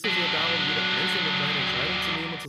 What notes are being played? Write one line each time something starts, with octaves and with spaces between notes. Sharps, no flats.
F#3 D4